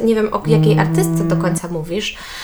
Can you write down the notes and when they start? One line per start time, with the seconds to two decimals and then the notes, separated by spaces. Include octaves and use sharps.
0.45 D#3
0.89 E3